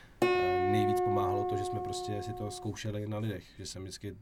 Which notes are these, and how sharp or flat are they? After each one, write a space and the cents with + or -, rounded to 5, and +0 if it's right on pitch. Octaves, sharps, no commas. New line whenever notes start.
F#4 -35